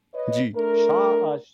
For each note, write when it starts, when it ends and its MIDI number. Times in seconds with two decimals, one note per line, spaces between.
0.13 0.40 71
0.13 0.40 73
0.13 0.40 75
0.55 1.37 57
0.55 1.37 62
0.55 1.37 70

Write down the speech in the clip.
ਜੀ। ਅ,